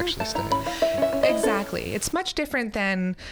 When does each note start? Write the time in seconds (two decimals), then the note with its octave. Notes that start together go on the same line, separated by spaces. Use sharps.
0.20 A3 A5
0.35 E4 A#5
0.51 C#4 B5
0.66 E4 F5
0.82 E4 E5
0.98 C#4 E5
1.13 C#4
1.23 D#5
1.29 E4
1.43 C#4 A4